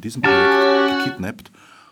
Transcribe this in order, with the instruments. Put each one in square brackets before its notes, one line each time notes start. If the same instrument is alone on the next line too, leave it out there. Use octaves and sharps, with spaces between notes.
[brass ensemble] C#4 [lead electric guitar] F#4 [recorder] G4 [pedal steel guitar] A5 F6